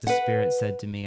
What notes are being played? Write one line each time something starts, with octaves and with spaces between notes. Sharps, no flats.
B4 F#5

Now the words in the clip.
the spirit said to me,